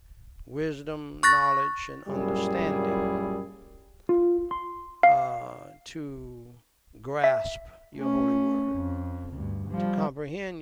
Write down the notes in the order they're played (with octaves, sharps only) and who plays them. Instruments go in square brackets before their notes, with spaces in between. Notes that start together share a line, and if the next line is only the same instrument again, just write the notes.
[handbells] C#6 F#6 A6 A#6
[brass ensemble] F#2 A#2 G3 E4 G#4
[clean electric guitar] F4
C6
[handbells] F5
E5
[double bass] A3 C#4
F2
D2 G2
F3 G3